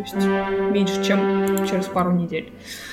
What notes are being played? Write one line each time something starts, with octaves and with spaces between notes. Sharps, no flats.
G3
G3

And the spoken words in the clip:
есть меньше, чем через пару недель.